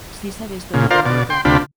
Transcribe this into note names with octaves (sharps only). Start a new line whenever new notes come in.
A#2 C#3
F4 A#4 C5 D5 F5
B2 D5
G5 C6
D2 C3 D4 F4 G4 B5